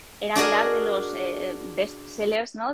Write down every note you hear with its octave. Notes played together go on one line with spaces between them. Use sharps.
D4 F#4 G#4 A#4 D#5